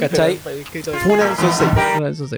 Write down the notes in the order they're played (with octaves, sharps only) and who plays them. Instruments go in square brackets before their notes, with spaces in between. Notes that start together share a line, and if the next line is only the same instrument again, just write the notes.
[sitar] F4
G#4
A2 A#3
G#2 E3 B3
G2 D3
G3 G4 A#4